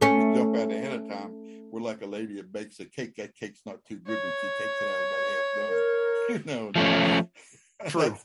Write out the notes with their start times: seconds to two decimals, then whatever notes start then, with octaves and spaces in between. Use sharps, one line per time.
0.01 A3 C#4
4.07 C#5
5.68 A#4
6.76 F3 A3 C#4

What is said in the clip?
And if we jump out ahead of time, we're like a lady that bakes a cake. That cake's not too good, but she takes it out about half done. You know, true.